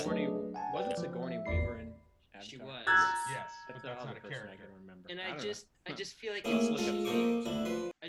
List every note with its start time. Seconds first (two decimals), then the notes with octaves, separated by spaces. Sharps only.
0.06 F#3 A3 D4 G#4 B4 D#5
0.54 F#5 G#5 A5
0.74 B4 D5 G5
0.98 F3
1.23 E5
1.46 G#1 E2 D5 B5 C7
2.87 A#5 E6 F#6 G#6 A6
6.44 A3 A#3 C#4 E4 G#4
6.78 G#3 F4 A4
7.05 A#3 D#4 A4 C5 C#6 D6
7.45 D2 D4 E4
7.65 F3 B4 C6